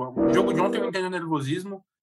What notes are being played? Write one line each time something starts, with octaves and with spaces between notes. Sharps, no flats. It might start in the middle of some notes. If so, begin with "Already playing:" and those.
G3 B3 E4 A#4 D5